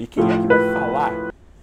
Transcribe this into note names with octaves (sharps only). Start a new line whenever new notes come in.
A2 F3 A3
B4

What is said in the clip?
E quem é que vai falar